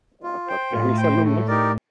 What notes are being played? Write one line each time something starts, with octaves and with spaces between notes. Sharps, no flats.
F4
C5 G5
A2 F4
C5 G5
A3
D#4 G4 A#4 D5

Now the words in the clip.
Aparte a mis alumnos